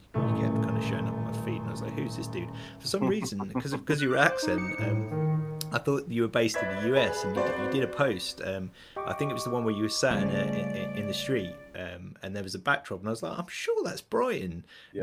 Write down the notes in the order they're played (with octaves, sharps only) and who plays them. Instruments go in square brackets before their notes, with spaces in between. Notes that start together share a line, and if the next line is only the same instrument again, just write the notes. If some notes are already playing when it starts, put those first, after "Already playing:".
[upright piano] D#1 A1 A3
[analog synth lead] F#6
D6
C5
D#4
C#7
A2
D#3
[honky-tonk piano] B4 D5 E5 G#6 B6
G#4 B4
C4 F#4 B4 C5 D5
[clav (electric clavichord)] G4 [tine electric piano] D#5 C#6 D6
[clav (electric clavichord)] C#3 F3 [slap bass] G3 A3 [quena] D5